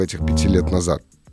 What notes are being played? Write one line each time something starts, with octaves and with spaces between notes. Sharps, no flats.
D#2